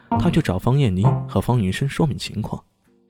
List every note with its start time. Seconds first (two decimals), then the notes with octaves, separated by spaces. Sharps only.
0.12 G#2 F3 A#3
1.03 C2 C3 F3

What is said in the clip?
他去找方艳妮和方云生说明情况。